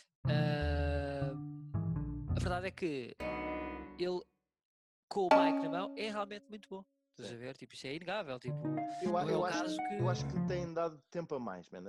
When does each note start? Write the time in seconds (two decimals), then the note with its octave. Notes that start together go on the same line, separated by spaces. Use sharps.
0.25 C3 E3 A3
0.61 D#2
1.22 D3
1.74 G#2 D#3 E3 G#3
1.92 A#1 D3
2.28 A#1 F2 B2
3.20 C2 D3 F#3 B3 D#4
5.31 C#4 D#5 A5
8.48 D3
8.65 D#4
8.77 F5
9.06 G#3
9.29 A4
9.54 D#4
9.79 F#5
9.99 B2
10.18 C#2
10.36 F3
10.48 C#2